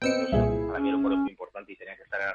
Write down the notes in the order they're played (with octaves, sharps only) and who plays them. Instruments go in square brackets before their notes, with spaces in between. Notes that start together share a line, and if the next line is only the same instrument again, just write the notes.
[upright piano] B3 C4 D#5 [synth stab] G5 E6 C#7
[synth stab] C2 A#2 [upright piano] G#4 E5
[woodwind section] E4
C#4